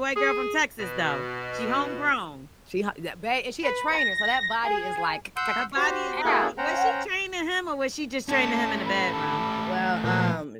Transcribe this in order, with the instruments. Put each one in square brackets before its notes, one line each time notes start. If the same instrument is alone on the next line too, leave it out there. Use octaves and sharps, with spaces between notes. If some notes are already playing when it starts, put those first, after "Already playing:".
[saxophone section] G#4
B2
[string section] B4
A#6
G#4
[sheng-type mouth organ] F#5 C6 E6 G6
F#4 G4 C5
A#3 E4 F#4 G#4 A4
C#4 C5 F#5 G5 A#5
[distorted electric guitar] A3 C#4 [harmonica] D4 A5
[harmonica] B4
G3 A4 B5
[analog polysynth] A#2 F3 [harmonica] A#3 B3 A4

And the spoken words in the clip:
white girl from Texas though? She, she homegrown. She and she a trainer, so that body is like her body is. Out. was she training him, or was she just training him in the bedroom? Well, um,